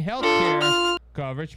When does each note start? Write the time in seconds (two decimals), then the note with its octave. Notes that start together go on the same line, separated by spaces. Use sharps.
0.21 D4 F4 A4
0.61 F4 F6